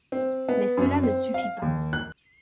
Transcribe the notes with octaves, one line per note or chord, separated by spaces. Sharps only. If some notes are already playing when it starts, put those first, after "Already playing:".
C4
B3
F#2
C4
F5
D#2
F#6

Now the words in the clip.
Mais cela ne suffit pas.